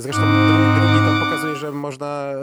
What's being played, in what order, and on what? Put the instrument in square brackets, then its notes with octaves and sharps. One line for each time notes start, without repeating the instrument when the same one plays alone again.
[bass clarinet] G#2 [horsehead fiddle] C4 D#4 [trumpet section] F#5 D6